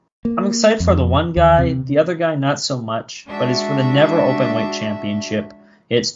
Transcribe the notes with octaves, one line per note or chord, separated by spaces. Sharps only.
A#3
F2
D#2
C3
G#3 D4 F#4 E5